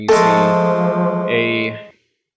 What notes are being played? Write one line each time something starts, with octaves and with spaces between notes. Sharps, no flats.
F3 G#3 A3 A4